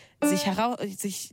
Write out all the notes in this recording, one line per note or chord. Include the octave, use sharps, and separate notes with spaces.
D4